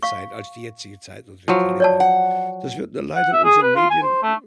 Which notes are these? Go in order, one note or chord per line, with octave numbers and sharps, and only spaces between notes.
F5 C#6
F3 F#3
C#5 D5 A5
F#5
F#5
E5
G#4
B4
F4
G#5
C5
A3